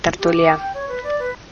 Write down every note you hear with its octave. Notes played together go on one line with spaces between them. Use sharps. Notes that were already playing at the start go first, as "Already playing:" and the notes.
G4
D6
G5
C#5
B4
D5
B4